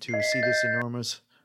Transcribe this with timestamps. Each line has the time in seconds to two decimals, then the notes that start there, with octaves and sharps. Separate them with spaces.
0.09 C7
0.14 D#5
0.20 B6
0.32 A6
0.43 D#5 G6